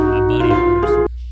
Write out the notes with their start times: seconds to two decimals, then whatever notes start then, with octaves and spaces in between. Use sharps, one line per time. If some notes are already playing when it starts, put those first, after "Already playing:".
Already playing: D#4 F#4
0.40 F4
0.50 F4
0.83 F4 G#4